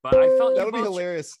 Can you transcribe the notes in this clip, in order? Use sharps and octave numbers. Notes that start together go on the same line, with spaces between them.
C5